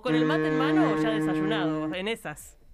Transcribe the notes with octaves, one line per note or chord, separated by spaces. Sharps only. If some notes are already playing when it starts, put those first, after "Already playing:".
D#3
D#3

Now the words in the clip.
con el mate en mano o ya desayunado, en esas.